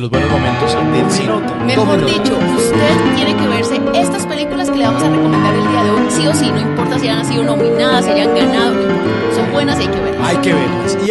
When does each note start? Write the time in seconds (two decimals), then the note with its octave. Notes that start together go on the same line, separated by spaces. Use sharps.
0.14 E2
0.30 E2
0.46 B2
0.62 A#3
0.78 D#3
0.95 G3
1.11 F#3
1.27 E4
1.43 B3
1.60 A#2
1.76 C4
1.92 G3
2.08 G#3
2.25 C4
2.41 F3
2.57 A#3
2.73 A2
2.89 F3
3.06 C4
3.22 G#3
3.38 G#2
3.54 A#3
3.70 C#4
3.87 C#4
4.02 F3
4.19 F3
4.35 D4
4.51 C#4
4.67 C#4
4.84 B2
5.00 D#3
5.16 D#3
5.32 G#2
5.48 G#3
5.65 G#2
5.81 G#3
5.97 B3
6.14 D#3
6.30 G2
6.46 D3
6.62 D3
6.79 F3
6.95 C#3
7.11 E3
7.27 C#3
7.43 D4
7.60 A#3
7.76 D4
7.92 F#3
8.08 D4
8.24 A#3
8.41 C4
8.57 G3
8.73 G3
8.89 F3
9.05 A2
9.22 A#3
9.38 F#3
9.54 C#3
9.70 E2
9.87 G3
10.03 G3
10.19 B2
10.35 C#4
10.52 F3
10.68 F3
10.84 G3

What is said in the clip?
los buenos momentos del tome cine. nota. Mejor Tome nota. dicho, usted buenísimo. tiene que verse estas películas que le vamos a recomendar el día de hoy, sí o sí, no importa si hayan sido nominadas, si hayan ganado, no importa. Son Bueno. buenas y hay que verlas. Hay que verlas y